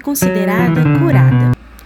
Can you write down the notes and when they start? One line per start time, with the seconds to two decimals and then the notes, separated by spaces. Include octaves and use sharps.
0.22 F#3
0.59 F3
0.67 E3
0.76 D#3
0.85 D3
0.95 C#3
1.13 C3
1.31 B2